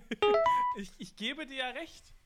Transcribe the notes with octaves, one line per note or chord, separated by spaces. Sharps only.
G#4
E5
B5